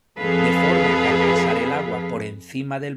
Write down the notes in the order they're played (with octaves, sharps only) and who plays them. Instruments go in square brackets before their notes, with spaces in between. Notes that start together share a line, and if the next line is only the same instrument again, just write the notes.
[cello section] F2 G#4 A4 B4 F5